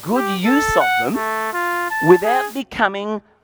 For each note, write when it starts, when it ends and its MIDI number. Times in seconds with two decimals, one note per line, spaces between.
0.15 0.34 67
0.45 0.76 69
0.80 1.04 78
1.15 1.49 57
1.53 1.88 65
1.91 2.19 81
2.24 2.47 68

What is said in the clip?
good use of them without becoming